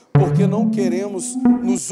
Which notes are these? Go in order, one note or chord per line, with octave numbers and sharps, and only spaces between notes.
D3
F#3
A3
B3
C4
B3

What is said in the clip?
porque não queremos nos